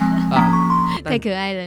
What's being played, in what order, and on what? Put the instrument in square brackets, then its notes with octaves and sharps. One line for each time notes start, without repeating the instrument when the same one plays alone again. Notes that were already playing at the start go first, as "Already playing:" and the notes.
Already playing: [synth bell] F3 G#3 C4 G#5
F3 A#3 C#4 A#5
C#6
C6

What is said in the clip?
啊，太可爱了。